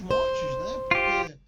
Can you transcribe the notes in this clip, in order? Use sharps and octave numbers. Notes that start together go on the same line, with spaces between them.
C5
F4 G4